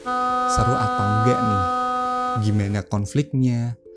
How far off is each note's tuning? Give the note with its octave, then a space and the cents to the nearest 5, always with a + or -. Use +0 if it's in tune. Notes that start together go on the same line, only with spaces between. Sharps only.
B3 +20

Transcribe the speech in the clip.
Seru atau enggak nih? Gimana konfliknya?